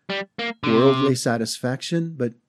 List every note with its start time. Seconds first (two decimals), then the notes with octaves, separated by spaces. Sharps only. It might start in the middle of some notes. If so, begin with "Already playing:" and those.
0.10 G3
0.39 A#3
0.63 D3
0.70 C3